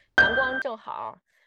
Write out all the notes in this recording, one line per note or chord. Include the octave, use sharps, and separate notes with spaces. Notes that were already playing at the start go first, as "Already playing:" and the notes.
G6